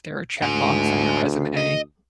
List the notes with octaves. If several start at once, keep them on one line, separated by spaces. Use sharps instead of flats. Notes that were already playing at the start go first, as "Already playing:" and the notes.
D2 G#2
D#5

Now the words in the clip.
they're a checkbox on your resume.